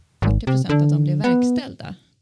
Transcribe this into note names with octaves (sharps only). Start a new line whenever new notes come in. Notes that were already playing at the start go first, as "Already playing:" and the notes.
G#1
C3
D3
B3